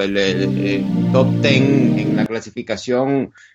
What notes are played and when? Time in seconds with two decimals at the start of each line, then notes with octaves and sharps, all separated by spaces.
0.21 C3 G3 D4
0.81 A#2 F3 A#3 D4
1.41 C3 D#3 G3 A#3 D#4